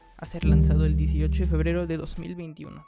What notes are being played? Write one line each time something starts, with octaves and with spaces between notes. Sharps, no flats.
C#2 D#3 G3